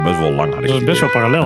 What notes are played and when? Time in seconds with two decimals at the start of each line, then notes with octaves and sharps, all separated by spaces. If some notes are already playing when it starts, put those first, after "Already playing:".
Already playing: G4
0.24 G#4
0.94 B4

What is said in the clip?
best wel lang. Had ik dat was het best wel parallel